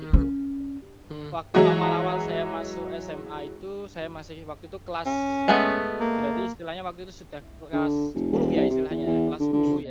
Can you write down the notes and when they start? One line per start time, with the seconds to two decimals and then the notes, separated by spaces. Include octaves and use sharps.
0.13 C#4
1.54 E3 F#3 G#3 E4 F#4 G#4
5.06 C#4
5.48 G#3 A3 B3
6.00 A#3
7.73 D3
8.15 F1
8.33 E1
8.56 C2
8.70 C3
8.90 E2
9.06 E2
9.40 D3
9.52 D3